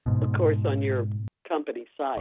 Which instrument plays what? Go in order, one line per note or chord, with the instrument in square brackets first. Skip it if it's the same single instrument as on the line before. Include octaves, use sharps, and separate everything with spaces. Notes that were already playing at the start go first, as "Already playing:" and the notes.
[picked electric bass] G#2 B2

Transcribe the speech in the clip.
of course, on your company site.